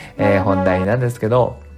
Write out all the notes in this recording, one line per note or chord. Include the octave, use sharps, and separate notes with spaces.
C#4
C#4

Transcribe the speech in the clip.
えー、本題なんですけど、